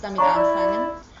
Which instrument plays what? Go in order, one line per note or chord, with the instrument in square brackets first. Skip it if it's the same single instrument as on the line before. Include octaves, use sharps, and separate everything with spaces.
[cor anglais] D4 [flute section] C#5 F5 A#5 [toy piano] C#6
[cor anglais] E4 [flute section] D5